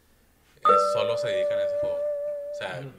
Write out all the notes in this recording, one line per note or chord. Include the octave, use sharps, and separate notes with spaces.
B4 D5 D#6